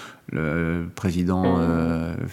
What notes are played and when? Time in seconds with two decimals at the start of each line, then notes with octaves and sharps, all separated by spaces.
1.43 C3 A#3 B3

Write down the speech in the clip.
le président euh,